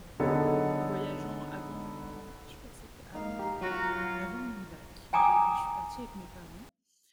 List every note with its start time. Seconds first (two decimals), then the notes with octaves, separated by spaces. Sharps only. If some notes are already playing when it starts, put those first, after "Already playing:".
0.20 D3 F#3 B3 D#4 G#4 A4
3.14 G#3 A#3 D#4 F5
3.39 G4 A#5
3.61 F#3 A#3 C#4 F4 F#4 A#5
3.91 F5
5.13 G5 G#5 A#5 D6 D#6